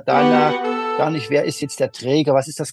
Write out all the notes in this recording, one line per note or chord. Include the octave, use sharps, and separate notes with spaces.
B3 F#4 G4 B4 F#5
A4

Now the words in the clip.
danach, gar nicht, wer ist jetzt der Träger, was ist das